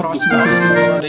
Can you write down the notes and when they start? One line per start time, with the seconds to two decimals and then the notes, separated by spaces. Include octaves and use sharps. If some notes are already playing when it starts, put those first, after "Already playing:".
0.21 G5
0.30 A#3 F5
0.39 C5
0.45 F3 D5
0.60 C5
0.70 D4
0.75 A#4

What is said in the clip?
próximo possível lá da